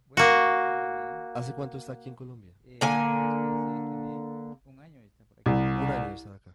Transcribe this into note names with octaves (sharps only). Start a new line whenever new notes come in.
A#3 F#4
D3 A#3 G#5
C2